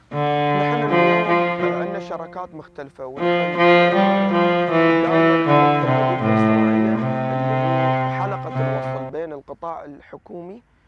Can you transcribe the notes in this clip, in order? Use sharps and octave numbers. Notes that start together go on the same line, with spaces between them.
D3
F3
F3
F3
F3
G3
F3
E3
E3
D3
C3
A2
C3
C3